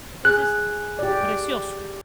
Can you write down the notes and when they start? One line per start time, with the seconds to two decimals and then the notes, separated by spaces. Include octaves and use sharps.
0.25 G#4 F#6
0.99 G4 D5